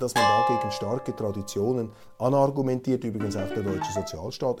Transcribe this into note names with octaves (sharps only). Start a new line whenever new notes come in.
C5 D5 G#5
D3
D4
F#4
D#3
A5
E5